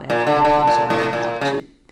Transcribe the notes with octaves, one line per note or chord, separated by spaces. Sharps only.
A#2
D3
D3
A#2
A2
A#2
C#3